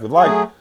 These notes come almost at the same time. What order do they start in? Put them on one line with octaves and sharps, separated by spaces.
G#4 F#3 A3